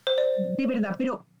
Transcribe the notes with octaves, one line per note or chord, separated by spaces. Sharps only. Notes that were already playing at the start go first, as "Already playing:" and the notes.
C5
D5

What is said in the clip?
de verdad, pero,